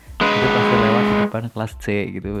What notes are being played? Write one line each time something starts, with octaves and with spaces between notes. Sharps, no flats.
G#3 B4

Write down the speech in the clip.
itu pasti lewat di depan kelas C gitu.